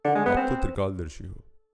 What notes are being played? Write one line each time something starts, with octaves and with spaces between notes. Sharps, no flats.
D3
G#3
B3
C4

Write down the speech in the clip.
आप तो त्रिकालदर्शी हो।